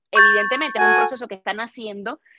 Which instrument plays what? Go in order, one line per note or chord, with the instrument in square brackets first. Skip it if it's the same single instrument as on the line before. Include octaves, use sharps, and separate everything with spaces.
[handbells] C#6 G6 A6
[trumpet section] F#4 A4 G#5